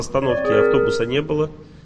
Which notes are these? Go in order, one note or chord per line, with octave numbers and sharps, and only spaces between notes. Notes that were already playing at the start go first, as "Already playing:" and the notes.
C#5
D5
C4
G#4
A#4